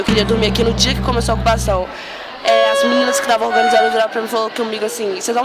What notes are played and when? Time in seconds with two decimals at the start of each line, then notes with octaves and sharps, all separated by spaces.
0.08 B1 G3 A3
2.45 C#5
3.52 F#5